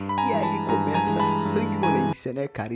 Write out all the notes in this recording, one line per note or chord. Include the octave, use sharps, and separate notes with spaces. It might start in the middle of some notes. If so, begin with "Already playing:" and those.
Already playing: G2
B5
G#5 A#5
E3 G#3
A5 B5
G2 G#5 A#5
G#5 A#5
E3 G#3
A5 B5
G2
E3 G#3 G#5 A#5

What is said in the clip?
E aí começa a sanguinolência, né, cara?